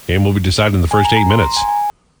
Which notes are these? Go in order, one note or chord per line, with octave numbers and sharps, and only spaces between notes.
G#5
A#5
A#5
C6
A#5
G#5
G#5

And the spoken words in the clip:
Game will be decided in the first eight minutes